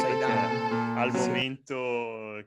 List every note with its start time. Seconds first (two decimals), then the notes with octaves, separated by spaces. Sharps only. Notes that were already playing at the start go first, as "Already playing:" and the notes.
Already playing: C4 A4
0.28 A#2
0.71 A#2
1.14 F#3